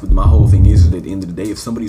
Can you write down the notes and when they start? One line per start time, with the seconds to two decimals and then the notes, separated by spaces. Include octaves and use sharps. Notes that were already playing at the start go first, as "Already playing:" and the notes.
0.09 D#1
0.25 D2
0.40 G2
0.58 B1
0.76 E2